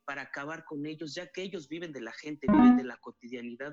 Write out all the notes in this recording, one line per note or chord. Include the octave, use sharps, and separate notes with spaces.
G#3
D#4
B3